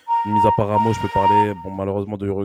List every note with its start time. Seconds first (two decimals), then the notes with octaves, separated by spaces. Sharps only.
0.08 A#5
0.75 A#5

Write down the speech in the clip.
Mis à part Ramos, je peux parler bon, malheureusement du,